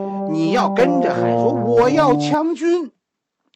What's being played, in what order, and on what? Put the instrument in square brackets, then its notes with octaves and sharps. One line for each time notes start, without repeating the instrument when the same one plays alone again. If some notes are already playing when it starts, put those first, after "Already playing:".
Already playing: [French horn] G3
G3
F3
A#2
A#2
D3